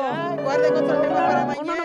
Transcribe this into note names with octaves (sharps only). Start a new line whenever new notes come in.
F#2 D3 G#3
D5
B4
E2 C#3 G#3 C#5
C#5
D5
F#5
C#2 B2 A3 G#5